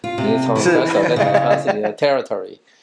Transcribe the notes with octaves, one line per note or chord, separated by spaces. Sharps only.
F4
C3
E3
C#3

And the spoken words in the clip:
你从 Brazil 在南方是你的 territory，